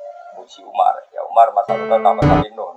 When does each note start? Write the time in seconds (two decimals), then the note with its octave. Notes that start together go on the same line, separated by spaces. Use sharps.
1.68 A3
2.22 E1 F2 D3 B3 D4 G#4